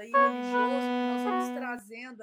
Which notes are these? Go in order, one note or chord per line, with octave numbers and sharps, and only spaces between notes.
B3 C#5
B4
G#4
F#4